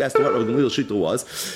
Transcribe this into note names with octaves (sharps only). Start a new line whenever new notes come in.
A4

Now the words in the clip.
as to what Rabbi Gamliel Shita was.